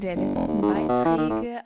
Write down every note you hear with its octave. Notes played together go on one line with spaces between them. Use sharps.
G1
F1
D#2
G#2
D#2
B2
E3
D#3
A2